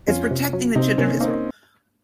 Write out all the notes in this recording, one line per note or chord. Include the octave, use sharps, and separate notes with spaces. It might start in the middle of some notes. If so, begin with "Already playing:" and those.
F2 C#4 F4
C3
F#3
C3 C4 D#4
C3 A#3 C#4
A#3 C4 D#4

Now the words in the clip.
It's protecting the children of Israel.